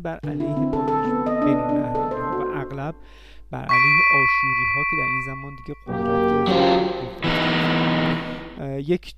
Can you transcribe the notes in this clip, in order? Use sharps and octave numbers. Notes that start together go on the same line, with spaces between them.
D3
E4
C4
A4
A4
B3
D#5
D4
D4
A4
C5
F#4
C#6 B6 D7
F#2 A#3 G4
F#3 C#4 F4 G4 C5
E3 B3 D#4